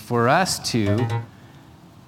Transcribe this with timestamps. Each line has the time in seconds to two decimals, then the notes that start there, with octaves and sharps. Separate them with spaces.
0.86 G#2
0.98 A#2
1.10 A#2